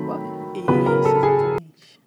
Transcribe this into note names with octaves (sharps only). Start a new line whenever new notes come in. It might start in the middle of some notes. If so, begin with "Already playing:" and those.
Already playing: D#3 F#3 A3 C4 B5
C#3 F#3 B3 B4 B5
A#4 A#5
A4 A5
G#4 G#5